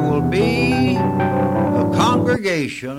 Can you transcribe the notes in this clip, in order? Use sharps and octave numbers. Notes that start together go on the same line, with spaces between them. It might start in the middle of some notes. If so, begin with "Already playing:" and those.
Already playing: C3 E3 F#5
E2
E2
E3
C3
G2 G5
F#3
A5
G2
F#3 G5
C5
G2
F#4
F#3 E4
A2 D4
E3
A2
E3